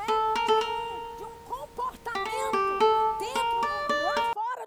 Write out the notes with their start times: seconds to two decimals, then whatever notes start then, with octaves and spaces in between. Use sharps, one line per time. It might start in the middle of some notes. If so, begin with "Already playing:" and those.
0.08 A4
0.36 A#4
0.48 A4
0.61 A#4
2.15 G4
2.25 A4
2.53 G4
2.80 A4
3.35 A#4
3.63 D5
3.89 D5
4.17 A#4